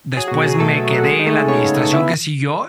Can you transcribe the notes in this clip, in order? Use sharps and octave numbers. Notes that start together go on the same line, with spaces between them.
F#3 G#4
F#4
B2
F#4
F#3 G#4
B2 A3 A4
A3
F#3
F#4
G#3 G#4
D#4
A3 A4
G#3
B3 C#4 C#5
C#3
C#3
B3 E4 E5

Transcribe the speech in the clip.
Después me quedé en la administración que siguió.